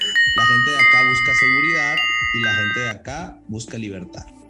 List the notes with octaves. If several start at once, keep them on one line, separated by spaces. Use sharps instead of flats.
F#7
A#6
D#6
C7
B6
F7
G6